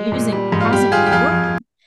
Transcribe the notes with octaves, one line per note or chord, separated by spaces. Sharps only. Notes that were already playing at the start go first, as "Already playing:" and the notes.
Already playing: G#3
A#2
G3
G#2
F4
G3 G4
G3 F4 G#4
G4
F2 F4 G#4
F2